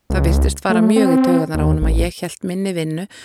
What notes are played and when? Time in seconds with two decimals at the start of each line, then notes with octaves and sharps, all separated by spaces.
0.10 C#2
0.70 A3
0.96 C4
1.54 D#2
1.82 A1